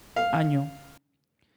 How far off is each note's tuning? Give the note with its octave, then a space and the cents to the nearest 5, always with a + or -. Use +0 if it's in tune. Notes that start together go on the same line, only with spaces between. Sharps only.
F5 +0